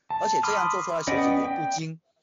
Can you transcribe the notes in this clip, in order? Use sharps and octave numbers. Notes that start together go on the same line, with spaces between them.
A5
B5 C6 D6 D#6 F6
B3 C#4 D5 D#5 G5
G5